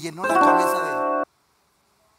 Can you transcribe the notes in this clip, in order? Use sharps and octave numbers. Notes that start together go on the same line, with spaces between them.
C5
E4
F#4
D4
C5